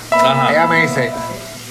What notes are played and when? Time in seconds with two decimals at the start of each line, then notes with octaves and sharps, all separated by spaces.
0.12 A#3 B3 E5 B5